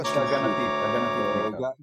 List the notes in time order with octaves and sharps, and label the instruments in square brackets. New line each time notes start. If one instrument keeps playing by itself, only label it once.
[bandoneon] D2 C#5 A#5 D6